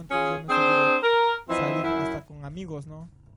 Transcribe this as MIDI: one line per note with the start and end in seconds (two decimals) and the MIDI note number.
0.11 0.34 61
0.11 0.34 65
0.11 0.34 68
0.49 0.96 60
0.49 0.96 62
0.49 0.96 68
0.49 0.96 72
1.02 1.33 70
1.49 1.82 52
1.49 1.82 53
1.49 1.82 60
1.49 1.82 75
1.49 1.82 76
1.82 2.14 42
1.82 2.14 64